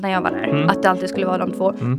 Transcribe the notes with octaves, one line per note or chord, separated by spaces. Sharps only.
D#4 F#4
C#4 E4
A3 C#4
G#3 B3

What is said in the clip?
när jag var där, Mm. att det alltid skulle vara de två. Mm.